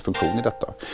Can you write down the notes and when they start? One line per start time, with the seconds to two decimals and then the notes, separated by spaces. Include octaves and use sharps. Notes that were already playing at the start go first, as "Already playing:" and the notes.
0.14 A#4 C5 F5 G5 A5 A#5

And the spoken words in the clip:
funktion i detta.